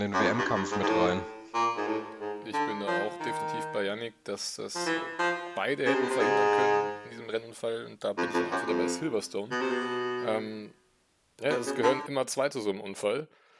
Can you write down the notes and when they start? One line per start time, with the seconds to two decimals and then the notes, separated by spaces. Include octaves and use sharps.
0.14 F#2
0.21 F2
0.38 G2
0.55 G2
0.71 G#2
0.82 G#2
0.88 A2
1.54 A#2
1.77 G#2
1.87 A2
2.20 G#2
2.54 D3
2.87 F3
3.20 D#3
4.75 F3
4.86 E3
5.19 F3
5.86 C#3
5.94 C3
6.02 B2
6.10 C3
6.19 G#2
8.18 F2
8.34 F2
8.51 F#2
8.67 F2
9.51 B2
9.61 C3
9.71 B2
11.50 B2
11.66 C#3
11.83 D3